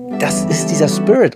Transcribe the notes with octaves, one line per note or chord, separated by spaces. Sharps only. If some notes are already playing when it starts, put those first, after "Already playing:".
Already playing: B3
G3 D4 A4 E5
C#3 E3
G3 D4 A4 E5
G3
C#4 F#4 A4 E5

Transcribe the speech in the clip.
das ist dieser Spirit.